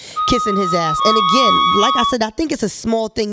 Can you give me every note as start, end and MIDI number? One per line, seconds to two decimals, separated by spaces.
0.16 2.01 87
0.98 2.09 85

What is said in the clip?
kissing his ass. And again, like I said, I think it's a small thing.